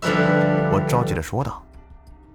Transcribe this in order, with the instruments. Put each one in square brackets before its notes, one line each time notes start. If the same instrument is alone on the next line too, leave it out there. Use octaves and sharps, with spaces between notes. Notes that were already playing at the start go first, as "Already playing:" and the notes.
[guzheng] D3 F3 G3 B4 E5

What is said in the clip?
我着急的说道